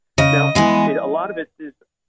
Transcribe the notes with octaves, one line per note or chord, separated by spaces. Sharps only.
C#3 D#5
E3 G#3 B3